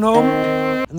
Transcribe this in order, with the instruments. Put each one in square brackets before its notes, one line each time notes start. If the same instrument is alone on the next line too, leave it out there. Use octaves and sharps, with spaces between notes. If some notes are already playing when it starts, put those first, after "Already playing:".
[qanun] D#3 [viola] C4
[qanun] D#3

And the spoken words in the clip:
home, and